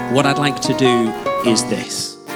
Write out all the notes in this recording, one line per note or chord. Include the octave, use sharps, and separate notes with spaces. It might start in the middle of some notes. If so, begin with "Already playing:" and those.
Already playing: B2 G#3 B3
D#4
F#4
D#4
F#4
G#4
C#5
B2 B3 D#5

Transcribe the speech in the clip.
What I'd like to do is this